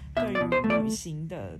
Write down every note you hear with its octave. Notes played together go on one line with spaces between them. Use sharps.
B2 E5
D5
B2
C5
A3
D5